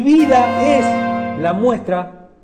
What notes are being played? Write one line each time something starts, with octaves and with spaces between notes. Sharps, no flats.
G2 A#2 A#3 C5 F5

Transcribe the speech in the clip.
vida es la muestra